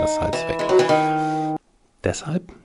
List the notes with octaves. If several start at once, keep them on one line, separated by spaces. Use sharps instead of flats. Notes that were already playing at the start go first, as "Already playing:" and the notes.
Already playing: D#4
E3
G#3
F#3
E3
D#3